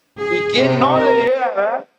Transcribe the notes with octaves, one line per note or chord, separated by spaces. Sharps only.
G#4
C3
A#4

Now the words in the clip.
¿y quién no le dijera, verdad?